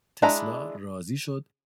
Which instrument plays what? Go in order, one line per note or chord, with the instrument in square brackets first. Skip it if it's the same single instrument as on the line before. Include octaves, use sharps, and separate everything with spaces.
[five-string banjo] G#3 D4 E4 A#5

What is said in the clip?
تسلا راضی شد